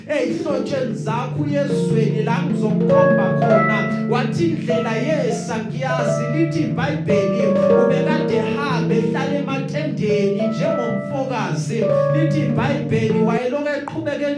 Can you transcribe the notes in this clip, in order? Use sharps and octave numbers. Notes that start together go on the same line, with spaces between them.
D4
E4
F4
G4
G3 A4
D3
D3
D3
D3
G3
F3 A#4
D3
D3
F3
A3
F3
A#4
D3 C#5
A3
D3
F5
A3 E5
A3
A3
D3
F3
A3
A3 E5
D3
F3
D3 F5
A#3
D3
D3 E5
D5
D3 E5
D3
E3
E3
E3
G3 D5
G3
C#5
G3
D5
C#5
G3 A#4
E3
A#3
A#4
A#3 A4
A#3
E3
G3 A#4
A#3
G3
D3
D3
G3
E3 D5
E3
E5
E3
E5
G3 D5
C#3
C#3
D3
D3
D3
D5
D3 C#5
D3
G3
A#3
A#3
A#3
F3 A4